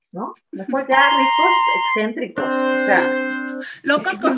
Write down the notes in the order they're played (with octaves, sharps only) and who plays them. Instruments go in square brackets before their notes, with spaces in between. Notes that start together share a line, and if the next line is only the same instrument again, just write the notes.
[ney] A#5 [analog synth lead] C6
[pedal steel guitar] C4 D4 [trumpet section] C5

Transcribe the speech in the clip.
¿no? Mejor ya ricos, excéntricos, o sea. Locos con